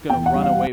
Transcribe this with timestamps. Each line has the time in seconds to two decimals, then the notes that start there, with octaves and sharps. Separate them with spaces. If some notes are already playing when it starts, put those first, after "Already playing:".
0.09 E2 G5
0.26 F#5
0.34 G3
0.42 F5